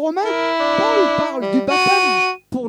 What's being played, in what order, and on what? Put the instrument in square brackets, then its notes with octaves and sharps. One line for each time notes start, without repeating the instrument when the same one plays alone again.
[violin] E4 [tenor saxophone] A#4
[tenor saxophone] D4
G3
[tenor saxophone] F#4 [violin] D#7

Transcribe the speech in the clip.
Romains, Paul parle du baptême pour